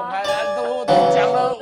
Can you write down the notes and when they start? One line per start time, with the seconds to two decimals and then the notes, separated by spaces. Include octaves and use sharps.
0.25 D5 G#5
0.88 C#3 E3 F#3